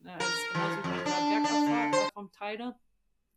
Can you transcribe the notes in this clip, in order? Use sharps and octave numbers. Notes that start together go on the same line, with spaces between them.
A#4
E3
F2
D4
D4
D3
C5